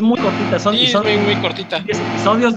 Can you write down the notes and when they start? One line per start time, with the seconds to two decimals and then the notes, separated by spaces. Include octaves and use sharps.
0.17 A2 F3 C4 F4
1.05 A2 F3 C4 F4
1.93 A2 F3 C4 F4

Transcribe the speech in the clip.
muy cortita. Son, sí, son muy, muy cortita. 10 episodios,